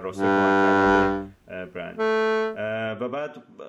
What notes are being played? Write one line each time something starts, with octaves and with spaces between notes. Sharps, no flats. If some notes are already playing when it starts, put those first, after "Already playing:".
G2
A3